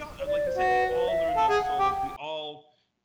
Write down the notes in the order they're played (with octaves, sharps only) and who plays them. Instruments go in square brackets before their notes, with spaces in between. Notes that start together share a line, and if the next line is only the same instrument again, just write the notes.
[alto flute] C#5
D5
C5
[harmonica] F#4
[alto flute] B4
B4
E5
F5
[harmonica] A4
[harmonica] G#4 [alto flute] F#5
[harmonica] G4 [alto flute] G5